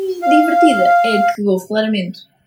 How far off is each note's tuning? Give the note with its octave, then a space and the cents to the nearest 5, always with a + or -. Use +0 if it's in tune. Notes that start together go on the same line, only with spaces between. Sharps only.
F5 -5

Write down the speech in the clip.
divertida é que houve claramente,